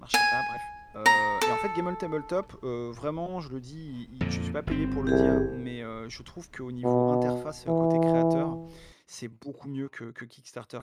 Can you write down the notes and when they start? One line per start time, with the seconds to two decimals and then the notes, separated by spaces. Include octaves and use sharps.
0.14 G#5
1.06 A#5
1.42 A4
4.21 F2 A#2 D3
4.67 G1 C4
5.07 C2 G4 G#4
6.84 B2
7.68 E3